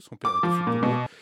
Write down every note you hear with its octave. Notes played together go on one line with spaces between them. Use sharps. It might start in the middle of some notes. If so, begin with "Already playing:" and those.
D6
F3
A#2
B2